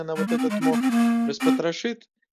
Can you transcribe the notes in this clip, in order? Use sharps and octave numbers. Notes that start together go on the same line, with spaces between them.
G3
A#3
C4
G#3
C4
A#3
C4
A#3
C4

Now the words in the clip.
Она вот этот мох распотрошит